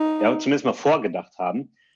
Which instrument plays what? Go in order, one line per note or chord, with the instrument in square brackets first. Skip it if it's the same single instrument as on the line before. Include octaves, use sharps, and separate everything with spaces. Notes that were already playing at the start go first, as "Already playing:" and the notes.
Already playing: [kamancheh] D#4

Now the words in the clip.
ja, zumindest mal vorgedacht haben.